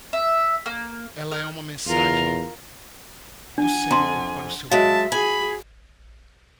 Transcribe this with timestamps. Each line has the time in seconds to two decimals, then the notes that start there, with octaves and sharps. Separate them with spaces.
0.13 E5
0.66 A#3
1.31 A#4
1.87 E2 F4 A#4
3.58 D4 F#5 G#5
3.91 F2 A#5 C6
4.71 F#3 G#3 E5 F5 A5
5.12 F#4 G#4 G#5 B5